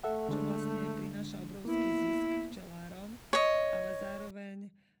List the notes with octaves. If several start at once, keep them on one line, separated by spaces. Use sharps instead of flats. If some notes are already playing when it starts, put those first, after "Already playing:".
A3 A4 E5 F#5
D3 G#3 D4
A#3 B3 E4
C#5 D#5